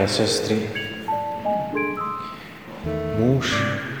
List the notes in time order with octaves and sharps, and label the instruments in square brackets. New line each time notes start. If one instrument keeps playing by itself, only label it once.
[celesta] G#4 A#4
G#6 C#7 F7 F#7
D5 A5
D#5 G#5
D4 G#4 A4 C6 G#6 D7
C6 D#6 E6
[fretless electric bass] E2 D#3 [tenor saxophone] A3
[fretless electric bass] G#2 [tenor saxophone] D5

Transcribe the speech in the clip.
a sestry, muž,